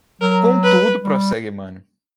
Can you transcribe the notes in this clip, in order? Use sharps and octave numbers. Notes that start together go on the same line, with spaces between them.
F#3 A#4
B4
G3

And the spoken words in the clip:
Contudo, prossegue Emmanuel,